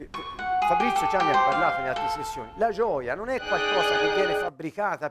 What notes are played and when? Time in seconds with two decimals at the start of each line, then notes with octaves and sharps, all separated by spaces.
0.14 C#6
0.39 F#5
0.62 G#4
0.80 G4
0.96 A4
1.20 G4
1.34 C5
1.52 F5
1.96 A4
3.42 D#4 G#4 D5 G5 D#6 F#6